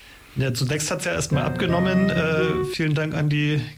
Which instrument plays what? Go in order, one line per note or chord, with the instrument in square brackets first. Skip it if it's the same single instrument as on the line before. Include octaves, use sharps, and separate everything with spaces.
[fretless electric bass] F2 B2 F#3 [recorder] C5
[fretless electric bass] F2 C#3 F3 [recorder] D#5
[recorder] F#4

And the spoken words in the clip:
Ja, zunächst hat es ja erstmal abgenommen. Äh, vielen Dank an die